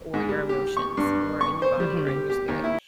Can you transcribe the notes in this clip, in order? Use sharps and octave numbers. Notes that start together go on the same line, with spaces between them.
G#2
G3
G4
C#6
G2
C#6
C5
G3
G4
G4
D#2
E4